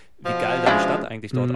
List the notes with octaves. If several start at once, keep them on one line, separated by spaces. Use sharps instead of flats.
B2 F3
C#3 G#3 C#4 D4 E4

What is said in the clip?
wie geil deine Stadt eigentlich dort Mhm.